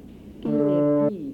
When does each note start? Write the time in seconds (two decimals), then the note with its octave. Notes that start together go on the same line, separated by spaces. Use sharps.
0.46 D3